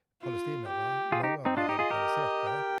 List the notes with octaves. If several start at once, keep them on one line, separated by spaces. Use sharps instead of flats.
F4
G4
F4 G#4
D#4 G4
C4 D#4
D4 F4 D#5
D#4 G4
F4 G#4
G4 A#4
G5